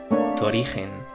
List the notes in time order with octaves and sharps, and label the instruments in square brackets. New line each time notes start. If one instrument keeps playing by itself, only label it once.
[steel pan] A3 A#3 D4 [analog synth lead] C#5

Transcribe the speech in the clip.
tu origen,